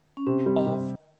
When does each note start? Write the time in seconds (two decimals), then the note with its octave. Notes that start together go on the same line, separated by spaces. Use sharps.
0.17 C#4
0.26 C3 C4
0.46 G3
0.67 C3